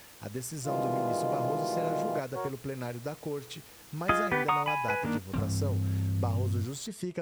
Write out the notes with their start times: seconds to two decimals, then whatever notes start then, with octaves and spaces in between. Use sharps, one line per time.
0.65 B2 D#3 E3 G3 G#3 F4
2.35 F#4 A#4 C#5
4.09 F4 G#4 D#5
4.31 B3 G4 B4
4.48 F#5 A#5 C#6 D#6
4.66 G#5 B5
4.88 B4 G#5
5.03 D#3 A#3 D4
5.33 G2 E3 C4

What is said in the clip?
A decisão do ministro Barroso será julgada pelo plenário da Corte, mas ainda não há data de votação. Barroso justifica